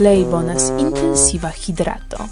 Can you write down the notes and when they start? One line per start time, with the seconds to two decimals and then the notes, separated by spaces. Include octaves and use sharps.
0.13 B2
0.52 C3
0.91 C#3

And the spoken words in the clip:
plej bonas intensiva hidrato.